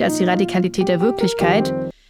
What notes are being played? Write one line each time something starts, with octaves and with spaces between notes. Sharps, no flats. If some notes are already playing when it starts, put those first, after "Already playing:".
Already playing: A#2 F3
D#4
F4
G4
G4
A#4
F2 D#3 G3 G4
C4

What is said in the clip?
als die Radikalität der Wirklichkeit.